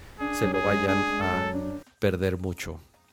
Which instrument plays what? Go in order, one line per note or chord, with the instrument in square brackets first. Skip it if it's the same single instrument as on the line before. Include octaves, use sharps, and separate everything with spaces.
[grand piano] D4 [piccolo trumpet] G#4
[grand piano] F#2
[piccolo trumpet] G#4
[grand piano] G#3
[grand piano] D4 [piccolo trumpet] G#4
[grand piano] G#3
[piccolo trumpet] A4
[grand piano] F#2
D4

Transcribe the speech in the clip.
se lo vayan a perder mucho.